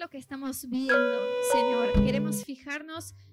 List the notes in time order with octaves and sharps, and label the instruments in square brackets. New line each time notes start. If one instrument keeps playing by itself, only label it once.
[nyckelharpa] B4 [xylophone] C#5 F6 G#6
[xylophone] C#5 A#5
[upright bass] D3 G#3